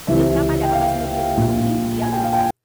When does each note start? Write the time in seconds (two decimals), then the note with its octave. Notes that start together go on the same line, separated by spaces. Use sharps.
0.07 C#2 C3 E3 E5
0.63 G5
0.73 F5
1.37 A#1 A#2
2.02 G#5
2.12 G5
2.22 F5
2.33 G5